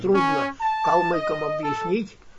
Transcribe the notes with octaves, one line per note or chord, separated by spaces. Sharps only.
C#4
A5
D#5
A4